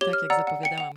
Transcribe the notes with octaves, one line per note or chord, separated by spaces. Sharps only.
G4 C#5 G7
F6
D5 F#5 A#5 E6
F#5
G5 C#7
F#5 F7